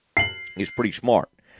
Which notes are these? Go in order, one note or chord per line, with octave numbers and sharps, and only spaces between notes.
C7 F#7